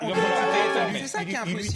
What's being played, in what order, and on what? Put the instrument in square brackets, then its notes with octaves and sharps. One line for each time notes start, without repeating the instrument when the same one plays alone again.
[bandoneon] C#4 C#5 G5 [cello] A4 [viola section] C5
[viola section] G4 D5 G#5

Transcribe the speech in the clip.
On ne peut pas. C'est ça qui est impossible.